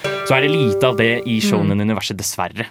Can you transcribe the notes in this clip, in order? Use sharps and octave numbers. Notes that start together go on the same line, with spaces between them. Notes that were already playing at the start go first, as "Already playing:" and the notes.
G3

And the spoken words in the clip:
så er det lite av det i shonen-universet, dessverre.